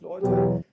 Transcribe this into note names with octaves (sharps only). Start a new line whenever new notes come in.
E2 B2 F#3 G4